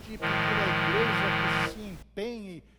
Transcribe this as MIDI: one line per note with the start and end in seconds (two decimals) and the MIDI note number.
0.21 1.65 45
0.21 1.65 51
0.21 1.65 53
0.21 1.65 56